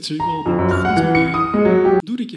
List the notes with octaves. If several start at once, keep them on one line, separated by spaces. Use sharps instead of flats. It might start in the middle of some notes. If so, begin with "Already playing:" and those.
A#5
F2
F#2
F6
F#5
E3
C#7
D#6
G#3
F#3
G4